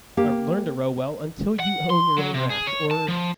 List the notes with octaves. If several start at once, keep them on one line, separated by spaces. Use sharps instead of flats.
A#3 G4
F#5
C6
F#3
C3
G#4
C#5
A5
F3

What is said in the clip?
or learn to row well until you own your own raft or